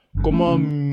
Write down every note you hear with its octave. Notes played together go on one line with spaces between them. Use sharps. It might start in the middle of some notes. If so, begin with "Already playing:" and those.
G1 F#2 C#3
A3 C#4
C#3 A3 C#4